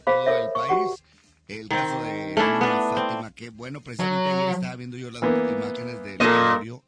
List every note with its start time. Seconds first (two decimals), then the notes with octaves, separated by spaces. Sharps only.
0.07 G#4 C5 F5 B5
0.26 A4 A#4 C#5 E5
0.55 C#6
0.69 F#4 G4 F#5 C#6
1.71 D#3 C4
2.37 A3 C#4 D4 E4
2.61 B3 D4
2.97 C4
4.00 F#3
5.22 E3 A#3 B3
6.20 A#2 A#3 A4 D#5